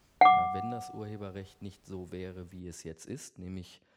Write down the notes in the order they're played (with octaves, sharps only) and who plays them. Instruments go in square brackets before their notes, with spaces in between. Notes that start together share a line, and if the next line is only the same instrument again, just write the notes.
[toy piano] F#5 D6